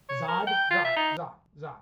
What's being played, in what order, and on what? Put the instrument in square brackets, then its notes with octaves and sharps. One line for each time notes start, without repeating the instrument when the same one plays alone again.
[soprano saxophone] C#5
A#4
G5
F4
E5
D#4